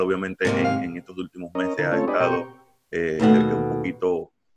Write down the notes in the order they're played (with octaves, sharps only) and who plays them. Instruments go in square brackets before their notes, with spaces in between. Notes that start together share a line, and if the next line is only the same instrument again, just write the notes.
[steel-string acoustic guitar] D#2 A#3 C4 [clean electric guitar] G#2 C3
[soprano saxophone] F5
[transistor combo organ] C#4 A#4 D#5
D3 E4 A#4
A3 C4 C#4 F4 A4 C#5
D4 G4 G#4 B4 D5 D#5
B2 C4 G4 A#4 G5 C#6
[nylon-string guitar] D#2 B2 A3 F#5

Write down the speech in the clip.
Obviamente en, estos últimos meses ha estado eh, un poquito